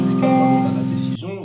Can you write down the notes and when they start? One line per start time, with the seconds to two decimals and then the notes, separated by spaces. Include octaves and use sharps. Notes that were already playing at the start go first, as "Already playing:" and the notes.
Already playing: C2 C3 F3
0.23 C4